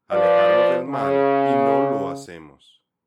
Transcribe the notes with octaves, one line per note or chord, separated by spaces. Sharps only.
F3 B4 D5
C#3